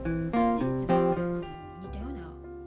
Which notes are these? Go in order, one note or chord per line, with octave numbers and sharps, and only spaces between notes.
E3
A#3 F4
C3
F3 C4 G4
F3